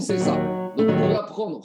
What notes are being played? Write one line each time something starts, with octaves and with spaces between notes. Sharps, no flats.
F#3
D#2 D#3
A3
D#2 D#3 F#3
F#3